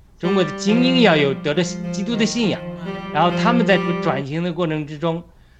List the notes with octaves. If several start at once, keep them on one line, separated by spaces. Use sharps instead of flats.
G3
F3
G3
F3
F3
D#3
F3
G3
F3
G3